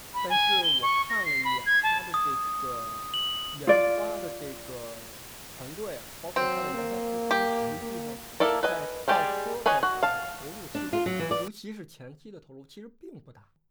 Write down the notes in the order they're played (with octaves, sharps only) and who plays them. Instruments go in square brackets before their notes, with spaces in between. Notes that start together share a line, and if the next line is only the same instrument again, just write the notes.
[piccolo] B5
G#5
G7
C#6
A#6
C7
B5
G#6
A5
[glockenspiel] D#6
F#7
[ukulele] F4 D5
[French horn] F#3 [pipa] C4
[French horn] A#3
[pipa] G4
[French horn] A#3
[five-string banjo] A#3 E4 A4 D5
B4 D#5 G#5
G3 G#3 G4 G#4 D5
G#4 B4 C#5 D#5 G#5
F#4
F5 A5
[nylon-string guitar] D4
F4
F#3
E3
D5